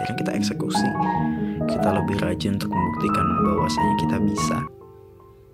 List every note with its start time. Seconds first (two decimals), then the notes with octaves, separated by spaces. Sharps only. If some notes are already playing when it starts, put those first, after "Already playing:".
Already playing: F#5
0.15 D#3 F#3
0.34 G#2
0.54 D#3 F#3
0.74 G#2 G#5
0.85 G#5
0.95 D#3 F#3 C#6
1.00 G#5
1.05 A#5
1.15 D#2 G#5
1.35 D#3 G#3
1.55 D#2
1.61 D#5
1.70 E5
1.76 D#3 G#3 F#5
1.87 G#5
1.96 D#2 A#5
2.16 D#3 G#3
2.36 D#2
2.56 D#3 G#3
2.72 A#5
2.76 D#2 B5
2.97 D#3 G#3 D#6
3.09 E6
3.17 D#2 D#6
3.30 D#6
3.37 D#3 G#3
3.44 C#6
3.57 D#2 B5
3.77 D#3 G#3 A#5
3.98 D#2
4.18 D#3 G#3
4.37 D#2 C#6